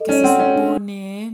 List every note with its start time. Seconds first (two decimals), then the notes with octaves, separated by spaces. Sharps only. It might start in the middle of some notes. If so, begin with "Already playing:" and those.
Already playing: A4 D#5
0.08 C#4 D5
0.24 C4 F#5
0.39 C#4 A4
0.55 D4